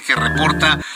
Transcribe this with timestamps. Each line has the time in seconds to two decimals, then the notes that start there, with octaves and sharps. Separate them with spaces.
0.16 D#2 A6
0.26 G#6
0.35 D3 F3 G6
0.45 G#6
0.54 D#2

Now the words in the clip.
que reporta